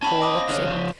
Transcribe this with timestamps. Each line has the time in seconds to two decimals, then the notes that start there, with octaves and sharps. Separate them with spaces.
0.02 C#4 G5 A5 B5
0.20 D#5 D6 D#6
0.35 C5 F5 A#6
0.49 D3 C#4
0.65 C#3 F3
0.77 F4